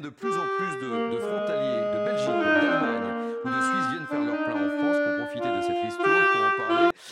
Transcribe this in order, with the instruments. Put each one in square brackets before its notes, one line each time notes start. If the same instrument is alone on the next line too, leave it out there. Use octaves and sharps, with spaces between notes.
[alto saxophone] G4
A#3
G#3
F4
D#4
D4
C4
A#3
C4
D4
D#4
D4
D4
F4
F4
G4
F4